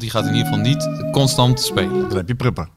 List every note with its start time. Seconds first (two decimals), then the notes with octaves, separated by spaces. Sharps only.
0.19 D#3 A#3 C#4 F#5
0.57 D#5
1.34 A4
1.70 G3 E4 F#4